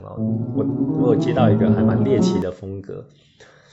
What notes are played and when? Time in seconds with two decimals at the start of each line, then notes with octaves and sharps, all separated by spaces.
0.17 A2
0.27 B2
0.41 B2
0.55 C#3
0.69 B2
0.78 C#3
0.88 D#3
0.98 C#3
1.09 D#3
1.18 E3
1.28 D#3
1.37 A2
1.48 G#2
1.59 A2
1.68 G#2
1.78 A2
1.88 B2
1.97 G#3
2.08 G#3
2.19 F#3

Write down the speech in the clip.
然后我我有接到一个还蛮猎奇的风格，